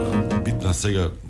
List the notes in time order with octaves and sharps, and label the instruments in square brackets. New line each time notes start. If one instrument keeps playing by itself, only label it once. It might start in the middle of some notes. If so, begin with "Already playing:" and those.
Already playing: [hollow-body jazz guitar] B1 A#2 A#3 E4
[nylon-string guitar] G#2
G#2